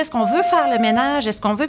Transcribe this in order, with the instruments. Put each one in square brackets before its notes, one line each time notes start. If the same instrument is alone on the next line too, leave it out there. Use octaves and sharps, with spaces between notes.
[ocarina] F5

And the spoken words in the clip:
Est-ce qu'on veut faire le ménage? Est-ce qu'on veut?